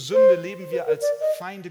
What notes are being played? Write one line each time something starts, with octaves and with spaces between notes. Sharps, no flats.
C5
B4
A#4
D5
D#5